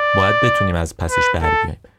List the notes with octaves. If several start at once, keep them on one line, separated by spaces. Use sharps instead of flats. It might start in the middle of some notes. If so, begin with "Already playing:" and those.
Already playing: D5
B4
A4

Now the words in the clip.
باید بتونیم از پسش بر بیایم.